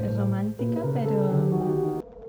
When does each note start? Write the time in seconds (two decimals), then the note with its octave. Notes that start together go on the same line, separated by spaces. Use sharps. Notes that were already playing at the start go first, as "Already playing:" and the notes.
Already playing: A2 C5
0.59 A#2 B4
0.77 B4
0.83 C#3 A#4
1.05 C#3 A4
1.19 G#4
1.29 D3 G4
1.51 D#3 F#4
1.60 G4
1.69 F#4
1.83 D#3 G4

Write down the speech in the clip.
romántica, pero,